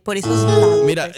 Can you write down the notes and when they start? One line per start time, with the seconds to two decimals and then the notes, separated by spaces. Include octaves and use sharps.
0.24 A2
0.48 G#4